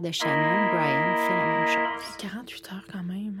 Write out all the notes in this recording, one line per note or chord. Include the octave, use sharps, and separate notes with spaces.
A#3 E4 A#4 D#5 B5 C6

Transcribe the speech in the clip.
de Shannon, Brian, fait la même chose. 48 heures quand même.